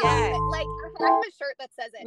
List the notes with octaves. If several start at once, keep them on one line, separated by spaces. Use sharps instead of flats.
G#1 D#3 A4 C6
E4 A4 G5 G#5 C6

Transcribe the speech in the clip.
Yes. like i have a shirt that says it.